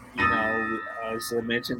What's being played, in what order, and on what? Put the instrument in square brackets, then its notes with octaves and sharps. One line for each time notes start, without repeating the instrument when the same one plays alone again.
[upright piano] D#6 E6 A6 A#6 D#7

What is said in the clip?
You know, as I mentioned,